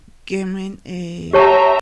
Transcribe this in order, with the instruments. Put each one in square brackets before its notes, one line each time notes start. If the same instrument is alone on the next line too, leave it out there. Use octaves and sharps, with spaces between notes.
[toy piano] G4 C#5 A5 [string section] E5 G5 A#5